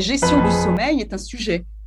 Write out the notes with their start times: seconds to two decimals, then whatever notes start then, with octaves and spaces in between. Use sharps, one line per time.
0.22 F2 B4
0.38 F2
0.44 G#4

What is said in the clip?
gestion du sommeil est un sujet.